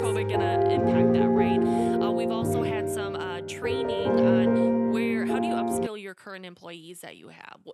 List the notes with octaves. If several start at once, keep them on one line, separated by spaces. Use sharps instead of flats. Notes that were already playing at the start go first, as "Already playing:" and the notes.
Already playing: G#2 G4 G#4 A#4
F4 G#4
G4
A#2 F3 G4
G#4
G4
G#4
G4
G#4
G4
G#4
G4
F4 G#4
G#4
G4 A#4
G#4 C5
G2 D#3 G3
G4 A#4
A#4 D5
A#4
A#2 G3 G#4 C5
C5
G4 A#4
F4 G#4
F3 G4